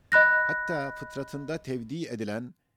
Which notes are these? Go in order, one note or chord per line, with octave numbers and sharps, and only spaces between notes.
D#5 B5 F#6 A#6